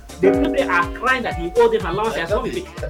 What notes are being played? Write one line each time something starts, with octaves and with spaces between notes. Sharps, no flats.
C#4 G4 B4 D#5 F#5
F#5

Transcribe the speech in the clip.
the people are crying that he owed them allowance. Has not been paid.